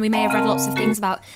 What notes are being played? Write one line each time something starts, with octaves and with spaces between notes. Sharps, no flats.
C4 D#5 F5 F#5 G#5 A#5
C#3 C4 A#4 A5
A3 A#3 C#4 F#4 A4 A#4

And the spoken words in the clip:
we may have read lots of things about